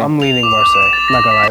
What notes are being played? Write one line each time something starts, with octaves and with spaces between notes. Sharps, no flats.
F7
D6
D6
E7
A6
A#6
B6